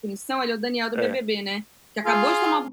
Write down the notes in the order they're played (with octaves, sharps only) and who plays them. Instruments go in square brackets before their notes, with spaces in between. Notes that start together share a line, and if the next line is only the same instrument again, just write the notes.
[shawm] F4 [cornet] G#4